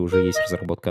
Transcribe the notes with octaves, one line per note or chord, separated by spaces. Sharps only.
A#4
D#5